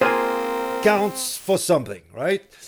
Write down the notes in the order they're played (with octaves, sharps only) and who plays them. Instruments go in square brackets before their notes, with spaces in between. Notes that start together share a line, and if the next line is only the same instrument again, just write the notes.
[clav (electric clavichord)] A#3 F4 G#4 [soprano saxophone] C4 [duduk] A#4 [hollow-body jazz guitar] C5 G#5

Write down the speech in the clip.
counts for something, right?